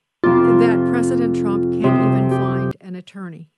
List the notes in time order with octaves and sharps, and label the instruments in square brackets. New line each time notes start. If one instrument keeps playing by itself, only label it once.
[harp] F2 C3 D6 [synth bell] F4
[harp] C3 D#6
G4